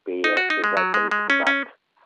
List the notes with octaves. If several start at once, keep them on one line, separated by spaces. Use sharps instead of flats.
D#4
F#4
D#4
G#3
F#3
G#3
G#3
C#4
C#4